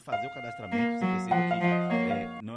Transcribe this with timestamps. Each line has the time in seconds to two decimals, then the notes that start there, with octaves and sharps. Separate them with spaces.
0.12 F5
0.72 A#3
1.01 F#3
1.31 F3 F#5
1.51 F5
1.61 F3 F5
1.71 D#5
1.90 A#3 C#5
2.10 F5